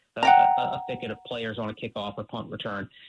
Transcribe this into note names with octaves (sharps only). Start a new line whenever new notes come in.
F#5 G5 A#5